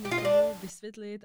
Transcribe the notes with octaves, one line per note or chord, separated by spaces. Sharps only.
G4
F4
D#5
D4